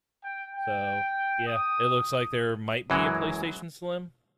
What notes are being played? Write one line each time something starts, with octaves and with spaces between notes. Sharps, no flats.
G5
G5
D#6
F#2 E3 F#3 G#3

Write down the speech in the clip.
So yeah, it looks like there might be a PlayStation Slim.